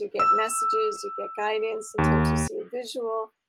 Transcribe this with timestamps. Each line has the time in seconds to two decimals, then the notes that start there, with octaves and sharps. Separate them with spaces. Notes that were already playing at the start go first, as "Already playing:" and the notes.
0.19 E6
1.98 D#2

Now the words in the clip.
You get messages, you get guidance. Sometimes you see a visual,